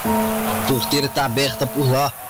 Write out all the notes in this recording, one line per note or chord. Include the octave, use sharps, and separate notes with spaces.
A3 A#5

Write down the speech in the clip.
porteira está aberta por lá.